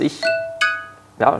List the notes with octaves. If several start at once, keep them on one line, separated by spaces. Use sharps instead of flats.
E5 F#6 E7
D#6 F#6 G#6 C#7 D#7 F#7